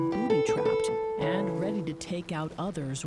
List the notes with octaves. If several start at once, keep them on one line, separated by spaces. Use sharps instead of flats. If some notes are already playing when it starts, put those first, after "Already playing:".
Already playing: G2 E3
G4
A4
A4
B4
A4
C#3 E3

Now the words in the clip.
booby trapped and ready to take out others